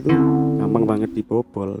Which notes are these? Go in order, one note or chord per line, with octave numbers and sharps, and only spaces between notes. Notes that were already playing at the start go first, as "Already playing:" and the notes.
D3 C4 C#4 E4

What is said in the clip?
tuh gampang banget dibobol